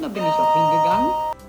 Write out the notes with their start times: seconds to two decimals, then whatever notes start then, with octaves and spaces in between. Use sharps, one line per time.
0.15 D#5 A#5